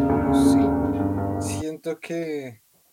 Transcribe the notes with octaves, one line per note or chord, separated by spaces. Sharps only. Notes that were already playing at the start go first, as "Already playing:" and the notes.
Already playing: E1 C#3
D2
C#3
D2
E1
G2
G2
G2
G2